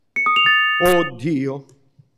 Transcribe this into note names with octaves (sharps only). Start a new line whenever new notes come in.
C#7
D#6
F7
A6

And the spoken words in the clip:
Oh Dio,